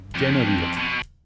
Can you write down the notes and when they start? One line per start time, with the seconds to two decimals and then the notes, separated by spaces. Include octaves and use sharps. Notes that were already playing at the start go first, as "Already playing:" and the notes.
0.15 F2
0.77 B2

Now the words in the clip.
generiert.